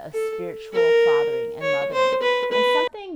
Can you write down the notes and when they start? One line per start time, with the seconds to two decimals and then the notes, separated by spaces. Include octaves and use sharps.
0.13 A4
0.73 A#4
1.62 C#5
1.92 C5
2.22 B4
2.52 B4